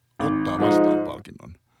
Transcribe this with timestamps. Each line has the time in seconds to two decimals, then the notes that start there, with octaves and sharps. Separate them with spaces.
0.19 G#1
0.58 G#2 F3 G#3 D#4